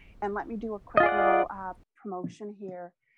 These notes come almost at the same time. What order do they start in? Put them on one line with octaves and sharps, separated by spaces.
D#5 F4 G#4 D5 F#5